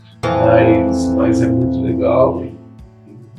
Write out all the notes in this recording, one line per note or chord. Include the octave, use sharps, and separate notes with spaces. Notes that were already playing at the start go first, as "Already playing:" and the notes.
F2 E3